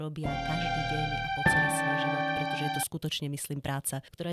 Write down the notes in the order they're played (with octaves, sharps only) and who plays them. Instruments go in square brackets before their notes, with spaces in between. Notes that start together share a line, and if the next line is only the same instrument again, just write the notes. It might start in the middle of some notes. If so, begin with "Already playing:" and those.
[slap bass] D#1 C#4 [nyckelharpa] F5 [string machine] G5
[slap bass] D#3 E3 [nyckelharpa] C#4 D5 [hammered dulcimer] A5